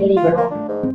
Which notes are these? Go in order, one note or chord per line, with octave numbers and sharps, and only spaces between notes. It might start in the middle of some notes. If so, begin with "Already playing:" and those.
F4
A#3
D4
G#2